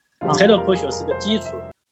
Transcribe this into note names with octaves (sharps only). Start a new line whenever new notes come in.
F1 F2 C3 G3 F4
G4
F4
A#4
G#4
A#4
C5
E5
E5